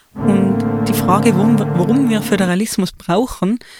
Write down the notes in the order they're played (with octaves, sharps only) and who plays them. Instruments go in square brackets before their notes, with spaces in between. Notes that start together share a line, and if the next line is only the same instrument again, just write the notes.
[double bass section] A1 D3 A3 A#3 C4